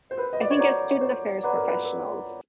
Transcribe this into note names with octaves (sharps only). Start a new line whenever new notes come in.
C5
A#4 B4
D#5
D5
C#5
C5 D5 F#5 A#5 D6
C#5
A#4 C5
B4 D5 F#5 A#5 D6
A#4
B4
A#4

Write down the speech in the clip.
I think as student affairs professionals,